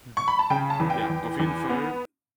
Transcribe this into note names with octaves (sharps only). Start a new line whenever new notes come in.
C#6
B5
A5
C#3 G5
A5
E2
G5
E2
E2
B3